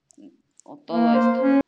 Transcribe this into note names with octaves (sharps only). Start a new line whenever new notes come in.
A#3
C5
C#4